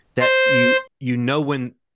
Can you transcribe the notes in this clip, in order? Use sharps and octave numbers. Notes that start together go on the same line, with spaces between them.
C5